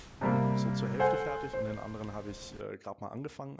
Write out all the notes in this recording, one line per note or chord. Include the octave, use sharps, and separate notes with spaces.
C3 G3 A#3
A4 C5 F#5 G#5
C5